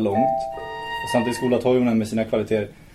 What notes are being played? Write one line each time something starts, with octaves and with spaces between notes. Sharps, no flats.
E5 G5
A4 A#5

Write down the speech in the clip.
långt. Och samtidigt ska Ola Toivonen med sina kvaliteter